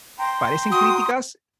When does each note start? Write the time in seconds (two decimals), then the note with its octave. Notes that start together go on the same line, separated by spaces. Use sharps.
0.19 G5 A#5 C6
0.72 F#4 D#6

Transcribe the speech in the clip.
parecen críticas